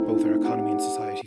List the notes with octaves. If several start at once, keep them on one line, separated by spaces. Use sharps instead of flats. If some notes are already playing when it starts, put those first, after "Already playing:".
Already playing: A3 C4 D#4 E4 A4 C5
D#4 G4 C5 F#5